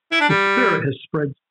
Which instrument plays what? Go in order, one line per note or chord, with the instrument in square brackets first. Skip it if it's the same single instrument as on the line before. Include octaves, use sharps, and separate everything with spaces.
[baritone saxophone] E4
D4
G3